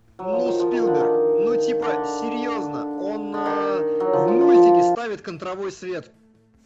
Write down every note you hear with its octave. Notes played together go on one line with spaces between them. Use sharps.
F#3
F3
D#3
F3
D#3
D3
D#3
D3
D3
D#3
F#3
F3
F3
F3
F3